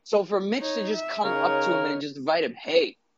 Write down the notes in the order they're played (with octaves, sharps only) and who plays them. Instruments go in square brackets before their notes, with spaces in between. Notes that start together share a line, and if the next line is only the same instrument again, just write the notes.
[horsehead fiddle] D#4 C#5
E5
[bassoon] C#3 [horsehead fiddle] D#4 C#5 [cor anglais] A#4